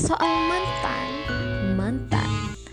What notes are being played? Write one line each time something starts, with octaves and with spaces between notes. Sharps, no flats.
C#5 E5 G#5 C6
D2 A2 B3 F#6
D1 G#2 C#3 G#3 A3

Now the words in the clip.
soal mantan, mantan,